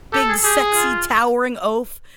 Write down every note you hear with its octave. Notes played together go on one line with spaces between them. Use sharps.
G4 A4
G#4
G4 G#4
F4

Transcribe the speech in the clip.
Big sexy towering oaf